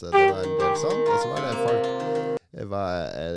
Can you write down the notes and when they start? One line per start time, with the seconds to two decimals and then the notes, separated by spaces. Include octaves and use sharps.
0.13 D#3 G4
0.28 D#3
0.43 D#3
0.59 G#3 G4
0.75 D#3
0.90 D#3
1.06 F4 A#4
1.21 F4
1.36 C3
1.52 A#3
1.68 C3
1.84 F4
2.00 D#3
2.15 D#3